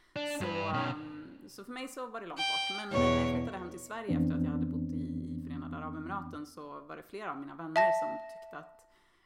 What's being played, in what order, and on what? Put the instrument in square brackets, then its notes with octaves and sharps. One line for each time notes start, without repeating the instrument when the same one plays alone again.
[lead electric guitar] D4
G2 B4
B2 C#4
[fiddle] G5
[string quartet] E2 B2 [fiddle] C#5
[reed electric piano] F2 E3 B3 C4 D4
[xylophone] E5 A5 A#6